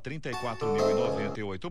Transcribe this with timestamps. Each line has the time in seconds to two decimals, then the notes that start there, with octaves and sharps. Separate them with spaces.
0.33 F#4 A5
0.61 D3
0.78 A3 C4 D#4 C5
1.05 C#2